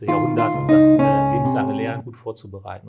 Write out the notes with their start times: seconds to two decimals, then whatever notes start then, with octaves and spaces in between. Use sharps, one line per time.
0.08 D#3 F4
0.38 F4
0.54 C#2
0.69 D#4
0.98 C#2 C#4
1.45 C3